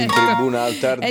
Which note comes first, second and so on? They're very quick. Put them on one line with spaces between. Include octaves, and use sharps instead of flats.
C#5 A#5 F5